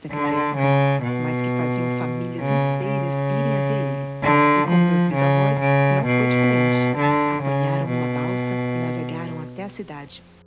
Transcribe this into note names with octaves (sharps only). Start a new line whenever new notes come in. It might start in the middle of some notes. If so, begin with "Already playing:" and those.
D3
C#3
B2
C#3
C#3
D3
F3
C#3
C#3
B2
D3
C#3
B2